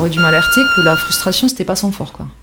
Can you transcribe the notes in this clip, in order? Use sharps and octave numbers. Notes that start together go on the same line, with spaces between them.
F6